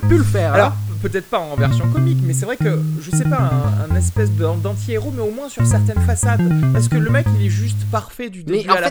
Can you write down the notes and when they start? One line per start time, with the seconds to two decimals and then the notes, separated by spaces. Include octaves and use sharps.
0.03 G#2
1.58 A#2
1.65 C3
1.71 A#2
1.83 A#2
1.97 C3
2.61 D#3
3.13 D#3
3.25 D#3
3.39 C3
3.51 C3
3.64 G#2
3.90 F2
4.16 G#2
5.60 A#2
5.71 G#2
5.96 F2
6.23 G#2
6.39 F3
6.51 D#3
6.63 C3
6.75 A#2
6.92 D#3
7.09 A#2
7.26 G#2